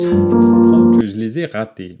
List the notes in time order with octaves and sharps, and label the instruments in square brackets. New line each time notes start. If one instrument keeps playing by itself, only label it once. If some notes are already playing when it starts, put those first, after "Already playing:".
Already playing: [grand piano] F3
G2
A#3
F4
F3